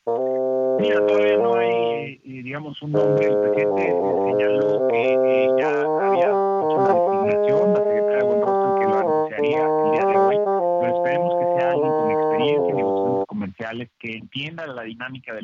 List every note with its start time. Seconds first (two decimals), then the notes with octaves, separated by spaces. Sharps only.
0.07 A#2
0.18 C3
0.79 G#2
1.41 A#2
2.94 G#2
3.55 G#2
3.71 G2
3.86 F2
4.01 G2
4.11 F2
4.16 G2
4.32 G#2
4.78 C3
4.90 A#2
5.03 C3
5.62 D#3
5.69 D3
5.85 D#3
6.00 G3
6.16 F3
6.26 G#3
6.31 G3
6.62 D#3
6.77 G3
6.88 G3
6.93 F3
7.07 G3
7.23 G#3
7.85 G#3
8.46 G3
9.02 F3
9.07 D#3
9.38 D3
9.53 D#3
9.99 G3
10.14 G3
10.30 G#3
10.45 G3
10.60 F3
11.76 D3
11.83 D#3
12.39 D#3
12.44 D3
12.59 F2
12.71 G#2
12.75 G2